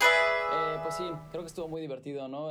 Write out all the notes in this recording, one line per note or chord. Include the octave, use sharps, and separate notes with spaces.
G#4 B4 D5 E5